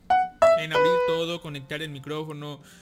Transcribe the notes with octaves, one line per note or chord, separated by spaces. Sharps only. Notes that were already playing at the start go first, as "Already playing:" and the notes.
F#5
E5
B4